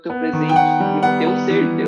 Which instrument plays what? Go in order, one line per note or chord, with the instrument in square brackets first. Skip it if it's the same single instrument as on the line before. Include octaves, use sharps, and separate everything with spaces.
[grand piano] B3
D#3
G5
D#3 F#5
G3
B3 F#5
B3
E3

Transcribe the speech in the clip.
teu presente e o teu ser,